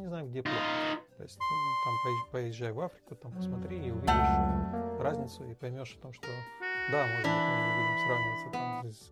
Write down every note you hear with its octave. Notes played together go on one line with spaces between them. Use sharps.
D#4 F4
C6
F2 F#3
C#2 A3 F#5
A#3
A#4
F#4
E3 D4 E4 B5
B3